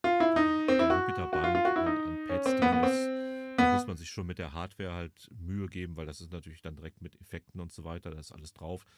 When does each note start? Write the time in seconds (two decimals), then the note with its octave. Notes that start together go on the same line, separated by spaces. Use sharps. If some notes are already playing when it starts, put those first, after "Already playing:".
0.04 F4
0.20 E4
0.36 D#4
0.68 C4
0.79 E4
0.90 F#4
1.33 F#4
1.44 F4
1.55 F4
1.65 F#4
1.76 E4
1.86 D#4
2.29 C#4
2.46 C4
2.62 B3
2.72 B3
2.83 C4
3.58 B3